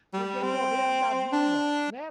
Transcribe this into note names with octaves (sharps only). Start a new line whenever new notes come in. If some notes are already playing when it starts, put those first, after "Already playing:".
G3
C4
D4